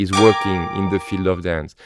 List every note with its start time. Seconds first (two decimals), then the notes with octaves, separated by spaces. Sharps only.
0.13 A#4 G5 G#5 D6